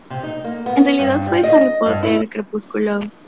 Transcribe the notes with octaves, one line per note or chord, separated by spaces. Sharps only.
C3
D#4
A#3
B3
G2
G3
D#5
G2
E4